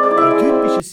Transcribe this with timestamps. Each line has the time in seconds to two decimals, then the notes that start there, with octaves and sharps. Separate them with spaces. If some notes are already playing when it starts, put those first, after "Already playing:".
Already playing: G#3 C4 D5
0.11 E4
0.17 E5
0.31 G#3
0.49 C4